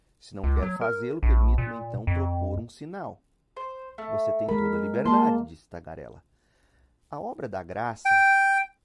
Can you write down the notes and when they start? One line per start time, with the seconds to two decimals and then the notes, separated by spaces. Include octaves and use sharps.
0.44 C#2
0.62 F#3
0.81 A#4
1.23 A#1
1.58 A#2
2.07 F2
3.57 C5
3.98 A3
4.49 G#3 A#4 B5
5.05 A#3 A5 C6
8.05 G5